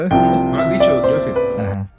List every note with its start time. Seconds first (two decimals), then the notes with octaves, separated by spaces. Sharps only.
0.11 C2 C3 F3 G5
0.58 E5
0.80 D5
1.04 C5
1.36 B4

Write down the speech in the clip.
¿eh? No has dicho, Joseph. Ajá.